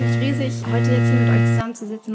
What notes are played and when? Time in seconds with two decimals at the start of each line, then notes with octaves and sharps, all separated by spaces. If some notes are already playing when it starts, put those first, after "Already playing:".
Already playing: A#2
0.66 A#2